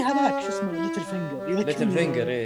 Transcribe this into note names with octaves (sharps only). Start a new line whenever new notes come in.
C#4
G3
E4
G3
G3
C#3
E3